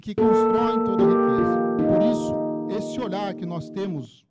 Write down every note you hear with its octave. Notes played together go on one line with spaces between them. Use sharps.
A#3 A4
A#3
A#3 G4
D#3 F4
D#3 D#4